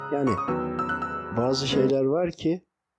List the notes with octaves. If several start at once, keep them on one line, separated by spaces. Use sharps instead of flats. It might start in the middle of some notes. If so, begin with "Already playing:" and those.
Already playing: C#3 A#5 D#6 E6 F#6
C#6
D#6
E2 D#3 F#3 B3 E6
E6
F#6
E6
C#3 G#3 B3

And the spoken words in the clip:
Yani bazı şeyler var ki